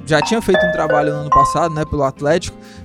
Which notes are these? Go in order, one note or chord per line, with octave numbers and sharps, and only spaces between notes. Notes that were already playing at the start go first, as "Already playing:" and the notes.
A#5
D#5
C5
C6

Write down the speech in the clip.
Já tinha feito um trabalho no ano passado, né, pelo Atlético.